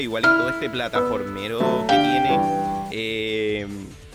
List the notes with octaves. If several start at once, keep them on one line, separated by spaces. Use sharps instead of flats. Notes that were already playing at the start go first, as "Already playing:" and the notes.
E4 F6
B3 E6
F#3 A3
D3 G4 F5 G5
G2 E3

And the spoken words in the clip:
igual es todo este plataformero que tiene eh,